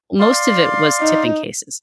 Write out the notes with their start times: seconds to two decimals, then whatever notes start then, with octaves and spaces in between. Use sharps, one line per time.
0.20 D5 F5 C6
1.01 D#4